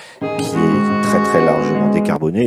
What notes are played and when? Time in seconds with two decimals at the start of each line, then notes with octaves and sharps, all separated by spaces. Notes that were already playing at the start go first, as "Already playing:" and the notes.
0.21 D#3 G#4
0.38 D#3
0.55 G#3 F#4
0.72 G#2
0.90 G#2
1.06 G#3
1.23 G#3
1.40 B3
1.57 G#3
1.74 G#3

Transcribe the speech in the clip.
qui est très très largement décarbonée.